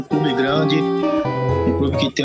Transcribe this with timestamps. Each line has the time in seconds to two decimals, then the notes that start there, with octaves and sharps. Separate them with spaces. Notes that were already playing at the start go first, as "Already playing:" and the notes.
0.11 F#4 G4 A#4 F5
0.55 F3 C#4
1.03 D#4 D5
1.25 C3 B4 G5
1.49 F2 E4 G#4
1.93 A#2 D#4 C#5